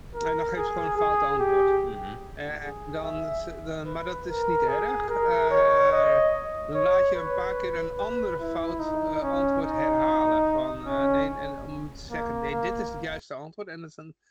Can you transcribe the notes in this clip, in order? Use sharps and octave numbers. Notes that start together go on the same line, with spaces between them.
A#4
G#4
G#4
G4
G#4
E5
B4
A#4
G#4
A#4
C#5
D#5
C#5
B4
B4
E4
D#4
C#4
D#4
C#4
A#3
A#3